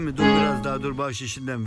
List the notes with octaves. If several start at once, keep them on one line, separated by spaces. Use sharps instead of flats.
G#2 G#3 C#4 G#4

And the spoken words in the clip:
mi dur biraz daha dur bahşişinden